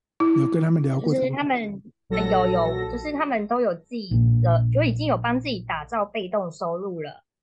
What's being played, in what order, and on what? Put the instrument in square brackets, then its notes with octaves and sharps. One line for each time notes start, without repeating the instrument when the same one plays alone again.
[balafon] E4
[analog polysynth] A#1 F#3 A4 A#6
[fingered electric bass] A#1 A#2